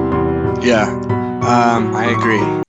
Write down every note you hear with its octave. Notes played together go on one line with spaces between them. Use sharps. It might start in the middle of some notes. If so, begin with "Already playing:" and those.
Already playing: E2 C3 E3 G3 C6
E2 C3 E3 G3 C6
B2 G3
B2 G3
B2 F#3 B5
B2 F#3 C#6
A2 F#3
A2 F#3 D6
C#6
C6
B5
D#3 F#3 A#5